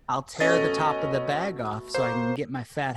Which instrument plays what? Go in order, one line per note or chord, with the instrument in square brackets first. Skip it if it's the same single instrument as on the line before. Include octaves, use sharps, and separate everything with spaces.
[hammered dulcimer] B2 A3 [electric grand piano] C#4 D#5 A6
[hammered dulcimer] A#3 C#5 [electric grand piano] C5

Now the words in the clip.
I'll tear So the top of the bag off so I can get my fat